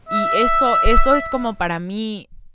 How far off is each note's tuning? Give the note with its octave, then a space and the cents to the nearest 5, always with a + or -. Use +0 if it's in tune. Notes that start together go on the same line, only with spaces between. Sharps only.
E5 +0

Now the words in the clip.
Y eso, eso es como para mí,